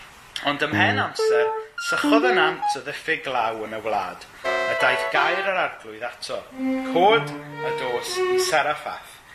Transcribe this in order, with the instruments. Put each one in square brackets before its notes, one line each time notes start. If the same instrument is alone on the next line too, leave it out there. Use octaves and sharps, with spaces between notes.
[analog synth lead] G#2
A4
F6
D4
F#4
G#5
[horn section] F#2 [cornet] C5 [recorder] E5
[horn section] B3 A4 B4 [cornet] C#5
[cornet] F4 [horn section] G4
[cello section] C4
D3
A#4
F#4